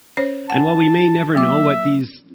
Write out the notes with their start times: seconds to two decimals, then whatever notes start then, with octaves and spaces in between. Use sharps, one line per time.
0.17 C#4 C5 C#5
0.50 F#5 G#5 A5
1.35 F#3 A#3 E5 D6